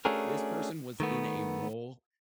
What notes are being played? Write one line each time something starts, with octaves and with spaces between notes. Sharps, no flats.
A3 C#4 D4 F#4 G#4 A#4
D#3 A3 B3